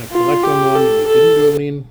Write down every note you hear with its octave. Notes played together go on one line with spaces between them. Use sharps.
F4
G4
A4
A4